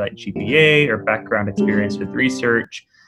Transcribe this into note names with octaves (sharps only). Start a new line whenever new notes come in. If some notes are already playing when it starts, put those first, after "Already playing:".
Already playing: A#2
G2 D3 F3 G#3
C3 G3 G#3 D4
G#3
C4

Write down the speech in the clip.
like GPA or background experience with research,